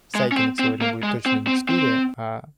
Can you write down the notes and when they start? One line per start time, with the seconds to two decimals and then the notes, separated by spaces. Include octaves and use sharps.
0.15 G#3
0.32 C#4
0.37 C4
0.59 C4
0.82 A#3
1.03 G#3
1.26 C4
1.47 C4
1.69 C4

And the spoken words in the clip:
Сайкиных сегодня будет точно не 4, а,